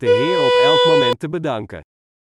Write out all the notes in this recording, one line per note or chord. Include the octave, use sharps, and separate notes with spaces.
B4